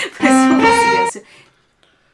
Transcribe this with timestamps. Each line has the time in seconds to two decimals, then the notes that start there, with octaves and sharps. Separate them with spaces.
0.21 C4
0.61 A#4